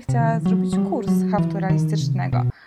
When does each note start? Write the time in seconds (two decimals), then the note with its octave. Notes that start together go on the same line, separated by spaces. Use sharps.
0.09 C3
0.20 D#3
0.33 E3
0.46 F#3
0.73 F#3
0.77 G3
1.08 F#3
1.38 E3
1.70 D#3
2.01 C3
2.33 B2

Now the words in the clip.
chciała zrobić kurs haftu realistycznego.